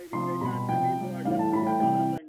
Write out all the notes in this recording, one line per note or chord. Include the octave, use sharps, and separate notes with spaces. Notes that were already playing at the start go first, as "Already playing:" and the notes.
C3 F3 C6
B2 G3 B5
C3 F3 G5
C3 G3
A2 E3 G3 F5
A5
A2 E3 G3 B5
G5
C3 E3 G3 G5